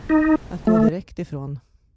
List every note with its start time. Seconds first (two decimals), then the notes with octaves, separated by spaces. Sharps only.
0.10 D#4
0.67 A3